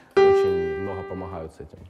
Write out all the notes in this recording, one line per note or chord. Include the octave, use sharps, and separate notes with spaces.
G4